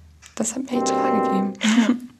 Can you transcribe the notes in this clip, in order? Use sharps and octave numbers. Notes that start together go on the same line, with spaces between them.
G2 B2 A#3 C4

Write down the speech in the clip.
das hat mir HR gegeben. Ja.